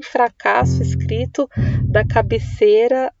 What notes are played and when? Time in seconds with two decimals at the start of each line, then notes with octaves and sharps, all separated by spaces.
0.62 F2 C3
1.57 F1 A#1 G2 C3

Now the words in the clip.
fracasso escrito da cabeceira